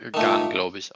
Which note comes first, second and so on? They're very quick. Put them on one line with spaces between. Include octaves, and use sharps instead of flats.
D#3 A3 A#2